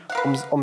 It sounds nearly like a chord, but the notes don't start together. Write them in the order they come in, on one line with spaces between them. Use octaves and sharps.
F#5 F5 A#4 B4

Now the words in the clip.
um, um